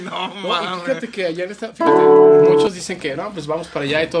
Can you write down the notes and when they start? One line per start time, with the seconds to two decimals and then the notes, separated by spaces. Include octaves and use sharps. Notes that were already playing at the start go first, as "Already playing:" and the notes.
1.80 E4
1.86 D3
1.92 F#3